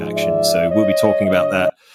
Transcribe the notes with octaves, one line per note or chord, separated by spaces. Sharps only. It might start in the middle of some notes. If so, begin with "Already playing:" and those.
Already playing: G#2 F3 G#3
D5 E5
C#5 D#5
G2 D3 F#3 C#5 D#5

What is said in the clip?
action. So we'll be talking about that.